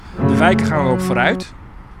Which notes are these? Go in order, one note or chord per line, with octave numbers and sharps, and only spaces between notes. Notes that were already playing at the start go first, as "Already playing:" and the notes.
F#2 C#3 A3
F#3